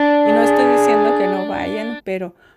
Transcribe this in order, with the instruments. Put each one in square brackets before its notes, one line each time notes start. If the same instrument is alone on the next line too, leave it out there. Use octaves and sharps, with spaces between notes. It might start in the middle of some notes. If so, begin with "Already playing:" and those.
Already playing: [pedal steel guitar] D4
[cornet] G#4